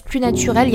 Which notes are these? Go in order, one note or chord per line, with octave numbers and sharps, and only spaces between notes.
F#1 E2 B2 F#3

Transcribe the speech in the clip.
plus naturelle, il